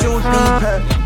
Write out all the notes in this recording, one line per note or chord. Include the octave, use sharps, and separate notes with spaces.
B3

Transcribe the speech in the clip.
shoot people.